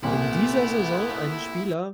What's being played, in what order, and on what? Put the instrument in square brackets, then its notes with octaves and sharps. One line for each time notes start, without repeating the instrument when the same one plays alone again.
[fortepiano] C2 A#2 [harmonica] A3 B3 [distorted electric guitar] E4